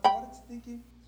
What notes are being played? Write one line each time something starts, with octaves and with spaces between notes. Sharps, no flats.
G5 B5